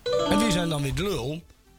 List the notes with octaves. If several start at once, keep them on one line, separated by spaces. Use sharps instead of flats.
B4
D5
E4
D4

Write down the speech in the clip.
En wie zijn dan weer de lul?